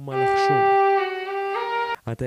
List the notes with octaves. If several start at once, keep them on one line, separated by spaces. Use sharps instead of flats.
G4
F#4
G4
A#4